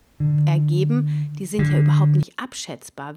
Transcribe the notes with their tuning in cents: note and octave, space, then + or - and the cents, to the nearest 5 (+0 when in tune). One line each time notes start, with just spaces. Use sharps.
D3 +25
D3 +10